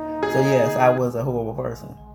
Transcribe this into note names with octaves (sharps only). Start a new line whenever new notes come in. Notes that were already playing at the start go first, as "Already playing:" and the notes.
Already playing: D#4
G#4